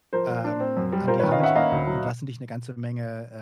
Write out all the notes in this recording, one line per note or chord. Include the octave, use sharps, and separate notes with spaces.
F3 A#4 C5
F3
D4
C4
F#2
G3
F4 A#4 C5
B4 C#5
D#3
D#5 F5
C#4 E5 F#5
A#3 D#5 F5
D2
F#3